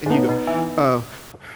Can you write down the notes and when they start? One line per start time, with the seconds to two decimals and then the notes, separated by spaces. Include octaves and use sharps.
0.06 G#2
0.10 A2 B3 D#4
0.29 B2
0.47 E3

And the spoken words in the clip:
And you go, uh,